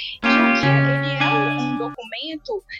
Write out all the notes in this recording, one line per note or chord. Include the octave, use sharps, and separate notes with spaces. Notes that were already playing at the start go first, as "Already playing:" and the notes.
A#3 C#4 F4 G4
C#3 C#4
D4 G#5